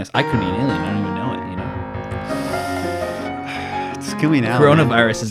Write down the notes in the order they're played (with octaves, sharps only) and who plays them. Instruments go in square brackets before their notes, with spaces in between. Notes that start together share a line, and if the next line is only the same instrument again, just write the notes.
[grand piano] D#3 A#4
G#1
G#1
D#3
A#3
A#3
F#2
F#2
G#1
G#1
G#1
G#1
C#3 D#5
F#2
F5
F#2
F5
F3
F#1 D#5
C#3
F#5
C#3
F#5
F#1
F#2 G#5
C#3
G#3
C#3
F3
F#2
A#3
F3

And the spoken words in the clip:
us. I could be an alien. I don't even know it. You know, Just kill out. now. man. coronavirus is